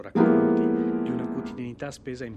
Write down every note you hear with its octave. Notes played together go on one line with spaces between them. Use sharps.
F3 G#3 A#3 B3 E4 G4